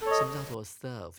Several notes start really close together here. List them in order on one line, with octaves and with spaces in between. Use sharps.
A4 C#5 D#5